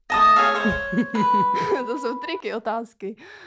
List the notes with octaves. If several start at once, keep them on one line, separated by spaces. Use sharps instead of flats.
D#5 A5 D#6
G#4 C#5 E5 F5
C5 C#5
B4